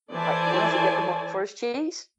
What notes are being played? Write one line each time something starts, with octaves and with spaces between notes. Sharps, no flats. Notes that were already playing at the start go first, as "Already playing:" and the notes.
E3 A4 C5 D5 G#5 A5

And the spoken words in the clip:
How, where yeah. does he get the money for his cheese?